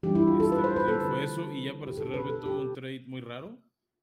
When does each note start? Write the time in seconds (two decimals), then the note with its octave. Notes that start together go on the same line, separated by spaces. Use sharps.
0.03 E3 G3 D4 G4
0.15 E4
0.28 F4
0.40 A4
0.52 B4
0.64 C5
0.76 B4
0.88 A4
1.00 D3 A3 C4 B4
1.87 G4
1.97 B2 B3 D4 A4
2.14 B4
2.30 A4
2.46 G4